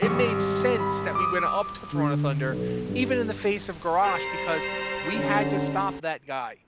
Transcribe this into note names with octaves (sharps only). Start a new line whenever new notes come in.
G#1 G3 C#6
B5
D6 D#6
D3
B1
G2
G3 C5 A#5
D3 C#4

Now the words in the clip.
It made sense that we went up to Throne of Thunder, even in the face of Garrosh, because we had to stop that guy.